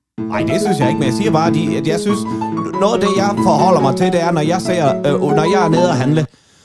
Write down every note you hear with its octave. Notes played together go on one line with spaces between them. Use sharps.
A2
D#5
E3
E5
G#3
F#5
A2 A5
A2
E3
A2
E3
G#3
A2 C#6
B5
A2
A5
E3
C#6
F#3 B5
F#3
C#6
A2
A2 B5
F#3 A5
F#3 G#5
F#3 F#5
F#3
A2
A2 E5
F#3 E5
F#3
G#3 F#5
B5
G#3
B5
B2 A5
B2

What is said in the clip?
Nej, det synes jeg ikke, men jeg siger bare, at jeg synes, noget af det, jeg forholder mig til, det er, når jeg, ser, øh, når jeg er nede og handle,